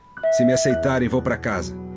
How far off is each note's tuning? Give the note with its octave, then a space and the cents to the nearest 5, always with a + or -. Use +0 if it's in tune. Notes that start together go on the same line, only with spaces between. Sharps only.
E5 -25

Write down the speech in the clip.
Se me aceitarem, vou para casa.